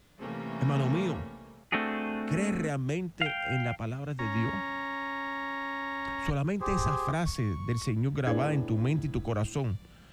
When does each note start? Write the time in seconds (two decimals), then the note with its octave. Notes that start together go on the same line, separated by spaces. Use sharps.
0.20 C3 E3 G3 A3 A#3 C#4
1.72 A3 C4 D4 F#4 G#4
3.21 F5 G5
4.19 C#4 A#5
6.61 G4 G#4 C5
7.26 C#6
8.26 A2 B3 D4 G#4 G#6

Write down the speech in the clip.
Hermano mío, ¿crees realmente en la palabra de Dios? Solamente esa frase del Señor grabada en tu mente y tu corazón